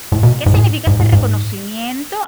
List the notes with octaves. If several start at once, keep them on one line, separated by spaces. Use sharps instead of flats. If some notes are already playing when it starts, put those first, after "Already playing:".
A2
B2
G#2
A2
G#2
A2
G#2